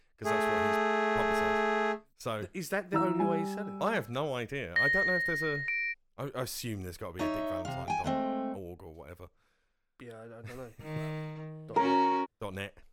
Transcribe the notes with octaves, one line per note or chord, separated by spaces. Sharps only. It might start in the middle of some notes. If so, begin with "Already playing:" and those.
A3 G#4
E3 A#5 E6
G3 G#5
A#6
D7
D#4 C#5 E5
C3 F5
G5 G#5
G#3 A3 C4
D#3
C#4 F#4 A#4